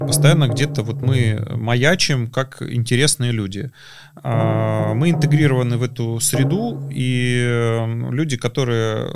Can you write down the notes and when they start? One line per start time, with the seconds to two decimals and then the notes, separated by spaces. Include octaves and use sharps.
0.01 C#3
0.11 D3
0.50 C#3
1.03 A2
1.15 G#2
1.40 A2
1.68 C#3
1.76 D3
1.84 C#3
4.01 D3
4.34 D3
4.40 E3
4.79 E3
5.13 E3
5.18 D3
5.57 C#3
5.83 B2
6.09 D3
6.27 B2
6.35 C#3
7.13 B2
7.52 A2
7.91 E3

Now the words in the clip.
постоянно где-то вот мы маячим как интересные люди. А, мы интегрированы в эту среду, и люди, которые